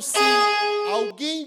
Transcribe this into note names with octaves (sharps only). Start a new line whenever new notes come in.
G#4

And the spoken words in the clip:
se alguém